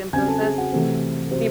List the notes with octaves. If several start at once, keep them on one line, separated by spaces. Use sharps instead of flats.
C#3 F#3 C4 G#5 G#6
A4 A5
G#4 G#5
F#4 F#5
C3 E3 A3 C4
C3 F#3 C5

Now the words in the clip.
entonces mi